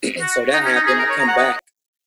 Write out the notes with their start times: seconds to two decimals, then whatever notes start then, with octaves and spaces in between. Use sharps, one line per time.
0.21 F#4
0.54 D#4
0.65 C#4
0.76 D#4
0.87 G#4
0.99 A#4
1.10 C#5
1.20 A#5
1.28 F#5
1.37 D#5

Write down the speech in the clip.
so that happened. I come back